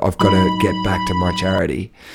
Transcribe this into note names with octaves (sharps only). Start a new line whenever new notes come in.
G#2 F#3 D#4 B5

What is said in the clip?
I've got to get back to my charity